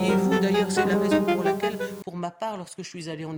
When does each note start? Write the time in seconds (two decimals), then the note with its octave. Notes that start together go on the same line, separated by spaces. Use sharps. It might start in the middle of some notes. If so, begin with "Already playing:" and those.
Already playing: F3 F#3
0.08 G3 A#4
0.31 A4
0.54 G#4
0.76 G#3 F#4
0.85 G3
0.93 G#3
1.11 D#4
1.28 F4
1.45 G4
1.62 G#4
1.80 B4